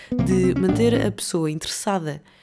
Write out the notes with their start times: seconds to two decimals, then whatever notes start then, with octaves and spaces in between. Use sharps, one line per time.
0.12 B3
0.18 C2 C3 A#3
0.31 B3
0.43 C4
0.56 C#4
0.68 A1 D4
0.72 A2
0.95 C#4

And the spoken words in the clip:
de manter a pessoa interessada